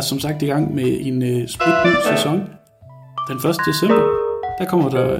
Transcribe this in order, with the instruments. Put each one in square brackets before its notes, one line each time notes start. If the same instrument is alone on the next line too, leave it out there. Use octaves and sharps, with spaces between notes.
[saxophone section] F4 B4 E5
D5
E2 A2 A3 B3 D#4
[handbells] D6
C6 F#6 G#6 A#6
G#4 A#4 D5 A#5 D#6 E6
F#5
G4 C5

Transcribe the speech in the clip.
som sagt i gang med en øh, spritny sæson. Den 1. december, der kommer der